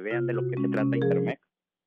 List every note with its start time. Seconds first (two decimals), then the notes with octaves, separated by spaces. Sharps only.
0.11 C3 F4
0.34 C3 F#4
0.57 G#3 C#4
0.79 C3 C#4
0.93 A#4
1.02 F3 G#4